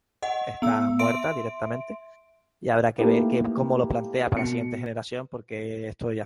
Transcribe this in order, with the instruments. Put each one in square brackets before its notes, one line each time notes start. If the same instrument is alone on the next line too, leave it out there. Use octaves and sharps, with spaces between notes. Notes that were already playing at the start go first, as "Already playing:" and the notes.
[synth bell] D#5 F#5
B3 E6
E5 C6 D7
[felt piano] A3 A#3 D#4 E4 G4 B4
B2 C#7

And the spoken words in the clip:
está muerta directamente y habrá que ver que, cómo lo plantea para la siguiente generación porque esto ya